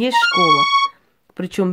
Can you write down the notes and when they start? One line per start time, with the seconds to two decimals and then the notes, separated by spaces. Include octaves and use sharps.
0.13 A#5
0.23 F6
0.32 C#6